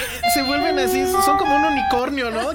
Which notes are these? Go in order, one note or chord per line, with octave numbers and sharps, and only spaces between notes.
F5
F#4
G4
G#5
G5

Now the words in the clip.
Se vuelven así. Son como un unicornio, ¿no?